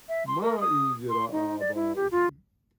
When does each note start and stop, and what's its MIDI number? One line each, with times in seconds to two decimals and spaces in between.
0.09 0.26 76
0.27 0.40 84
0.42 0.56 70
0.61 0.92 87
1.09 1.25 84
1.32 1.58 63
1.60 1.71 74
1.75 1.93 64
1.96 2.07 67
2.11 2.27 65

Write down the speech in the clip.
Ma ünzira abauhum.